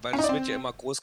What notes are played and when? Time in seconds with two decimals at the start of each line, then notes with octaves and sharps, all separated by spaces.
0.13 C#4
0.19 D#4
0.24 D5
0.29 C4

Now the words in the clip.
weil es wird ja immer groß